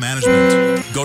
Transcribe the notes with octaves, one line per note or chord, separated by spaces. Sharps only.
F#3 C4 B4